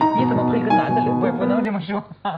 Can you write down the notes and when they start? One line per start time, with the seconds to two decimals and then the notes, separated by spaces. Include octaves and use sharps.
0.01 D#4 A#5
0.19 B2
0.36 B2
0.53 A#3
0.70 D#4 G#5
0.89 B2
1.06 B2
1.23 A#3
1.41 B3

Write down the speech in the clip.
你怎么配跟男的聊？不，不能这么说。